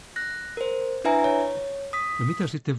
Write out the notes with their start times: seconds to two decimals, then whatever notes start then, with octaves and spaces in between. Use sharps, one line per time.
0.16 F#6 A#6
0.57 A#4 C5
1.04 D4 E4 B4 E5 G#5 A#5
1.24 C#5
1.93 D#6 B6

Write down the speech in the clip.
No mitä sitten